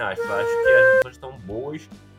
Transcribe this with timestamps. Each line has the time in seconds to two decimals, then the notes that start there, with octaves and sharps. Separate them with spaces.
0.17 A#4
0.64 C5